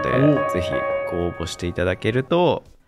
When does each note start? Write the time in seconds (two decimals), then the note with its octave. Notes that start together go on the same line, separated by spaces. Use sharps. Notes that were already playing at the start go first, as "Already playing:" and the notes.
Already playing: D#4 C#5
0.13 D#5
0.37 C#5
0.72 C#5
0.90 C#5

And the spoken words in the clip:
でぜひご応募していただけると